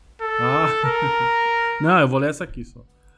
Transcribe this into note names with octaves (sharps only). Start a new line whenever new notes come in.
A4
A#4